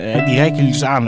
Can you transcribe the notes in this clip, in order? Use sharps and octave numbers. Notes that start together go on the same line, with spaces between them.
D3 E5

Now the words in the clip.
die reiken jullie dus aan.